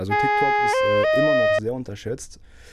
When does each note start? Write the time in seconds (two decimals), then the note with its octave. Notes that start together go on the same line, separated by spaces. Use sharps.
0.11 G#4
0.74 C5
1.04 D#5